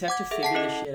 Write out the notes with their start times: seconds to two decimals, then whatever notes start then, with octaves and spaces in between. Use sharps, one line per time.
0.08 F#5 D6 G#6
0.31 G#4 A4 E5
0.43 F#5 A5 C7
0.54 C#4 E4 A4 D#5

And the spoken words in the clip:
have to figure this shit